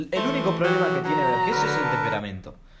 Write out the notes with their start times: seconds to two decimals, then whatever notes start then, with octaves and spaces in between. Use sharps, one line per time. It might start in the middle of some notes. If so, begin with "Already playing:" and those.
0.16 E3 A3 C5
0.64 F#3 G4
1.05 F#3 A#5
1.52 D3 A#4 B4
1.82 A4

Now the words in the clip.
El único problema que tiene Vergesio es el temperamento.